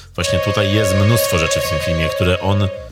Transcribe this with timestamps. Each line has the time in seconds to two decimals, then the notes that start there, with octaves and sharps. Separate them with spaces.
0.22 C5 C#5 D#5